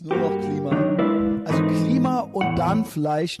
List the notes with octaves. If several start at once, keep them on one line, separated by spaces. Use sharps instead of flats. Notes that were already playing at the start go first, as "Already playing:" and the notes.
G2 A#3 F#4 G4
D#3 F#3 D4 D#4
G#3 E4 B4 D5 E5 F5
G#2 E3 A3 B3 C4 D#4
E2 A2 F#5